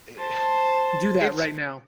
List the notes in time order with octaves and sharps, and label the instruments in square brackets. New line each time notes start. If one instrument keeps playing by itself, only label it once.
[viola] C5 A5